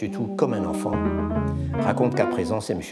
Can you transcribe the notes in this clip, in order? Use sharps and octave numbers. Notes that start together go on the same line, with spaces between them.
G3
D#4
E2 G#3
G3
G#3
A3
C#3 G#3
A#3
A3 B3
D#4
F#4
B3 F4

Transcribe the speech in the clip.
Tou comme un enfant, raconte qu'à présent, c'est M.